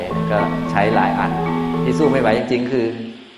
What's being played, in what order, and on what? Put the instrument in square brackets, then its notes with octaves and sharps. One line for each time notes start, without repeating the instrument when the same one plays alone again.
[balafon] E3 [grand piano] A3
[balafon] B3 E4
E3
B3 E4
[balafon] E3 [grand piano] A3
[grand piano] F#4
G#4
[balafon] B3 E4
[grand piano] G#4
[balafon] E3 [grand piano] A4
[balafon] B3 E4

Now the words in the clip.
นะก็ใช้หลายอันที่สู้ไม่ไหวจริงๆ คือ